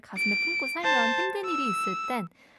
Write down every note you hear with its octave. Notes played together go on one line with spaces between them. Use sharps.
D7
C5 A5
E6